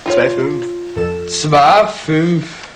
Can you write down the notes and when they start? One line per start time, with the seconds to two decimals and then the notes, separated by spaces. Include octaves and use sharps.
0.06 F4 C#5
0.96 F2 A4 E7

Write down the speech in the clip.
2,5. 2,5.